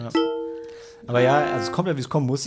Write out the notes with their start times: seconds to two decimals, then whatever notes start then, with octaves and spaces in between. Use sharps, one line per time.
0.15 E4 A#4 A5
1.16 C4 F4